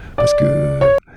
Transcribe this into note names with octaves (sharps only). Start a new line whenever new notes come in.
D5
C#5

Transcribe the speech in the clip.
Parce que